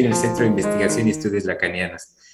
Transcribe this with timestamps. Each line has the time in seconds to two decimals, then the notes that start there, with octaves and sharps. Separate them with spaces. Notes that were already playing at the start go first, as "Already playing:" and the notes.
0.11 F3
0.37 D#3
0.63 G#3
0.89 D#3